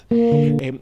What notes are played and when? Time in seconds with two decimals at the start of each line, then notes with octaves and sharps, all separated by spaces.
0.11 A#3
0.32 D3